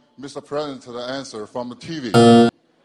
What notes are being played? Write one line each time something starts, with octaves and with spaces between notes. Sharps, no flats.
A#2